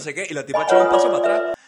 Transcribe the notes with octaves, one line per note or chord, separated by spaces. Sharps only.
D#5 G#5 B5 C#6
F4 B4 C#5 F#5 G#5
D#6
D5 C6 D6
B4 E5